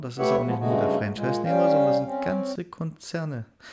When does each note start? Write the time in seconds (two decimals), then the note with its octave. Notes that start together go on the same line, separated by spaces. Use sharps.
0.19 A3 G4 B4 C#5 E5 F#5
0.46 F3 G#3 B3
0.59 G2 C#3 G#3 A3 D#4 F#4
1.16 A#2 G#3
1.45 G3 C#4 F5 G5
2.06 C4 C#4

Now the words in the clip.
Das ist auch nicht nur der Franchise-Nehmer, sondern das sind ganze Konzerne.